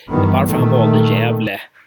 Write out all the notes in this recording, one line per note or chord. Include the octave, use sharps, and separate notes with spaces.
G2 D#3 E3 G3 B3
A#2 D#3 A3